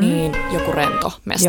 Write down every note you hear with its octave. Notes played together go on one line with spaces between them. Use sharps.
C#4
C5
C#5
C4 D#5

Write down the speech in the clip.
niin joku rento mesta.